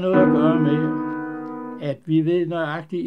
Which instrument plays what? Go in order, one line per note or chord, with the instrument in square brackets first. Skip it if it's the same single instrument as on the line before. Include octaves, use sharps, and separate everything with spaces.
[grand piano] D3 D#3 B3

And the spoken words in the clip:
noget at gøre med, at vi ved nøjagtigt,